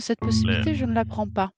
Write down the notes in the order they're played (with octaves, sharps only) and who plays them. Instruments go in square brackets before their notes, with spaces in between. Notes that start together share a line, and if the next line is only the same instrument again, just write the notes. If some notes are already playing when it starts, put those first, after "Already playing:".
[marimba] F2 A2 A3